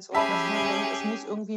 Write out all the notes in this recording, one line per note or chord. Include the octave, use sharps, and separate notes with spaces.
C#4 G4 G#4 E5 A5 B5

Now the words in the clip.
so, dass man denkt, es muss irgendwie